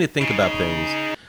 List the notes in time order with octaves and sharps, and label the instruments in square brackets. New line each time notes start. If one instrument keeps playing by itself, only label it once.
[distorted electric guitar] C#3 [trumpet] D#4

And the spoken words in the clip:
to think about things